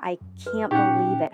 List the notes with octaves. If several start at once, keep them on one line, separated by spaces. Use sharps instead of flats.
F#2
B4
A#2 C#4 D#4 G4 F#5 G5 C#6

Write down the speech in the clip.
I can't believe it.